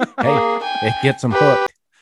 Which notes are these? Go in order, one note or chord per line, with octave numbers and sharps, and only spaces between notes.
A#3 G#4
G5 G#5
G4 B4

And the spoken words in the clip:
hey, it gets them hooked.